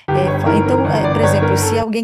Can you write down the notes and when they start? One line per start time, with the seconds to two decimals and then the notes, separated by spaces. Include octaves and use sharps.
0.08 G1 G4
0.27 C#5
0.46 E3 A#4
0.66 A#4
0.85 G1
1.04 D5
1.23 G1 C#5
1.42 A#4
1.62 A4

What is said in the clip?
É, então, é, por exemplo, se alguém